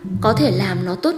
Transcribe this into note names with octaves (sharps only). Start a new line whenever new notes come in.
F#3
G#2
C#3
C3